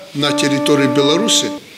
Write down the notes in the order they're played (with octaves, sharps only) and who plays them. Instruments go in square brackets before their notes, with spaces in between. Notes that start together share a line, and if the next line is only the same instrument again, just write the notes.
[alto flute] D4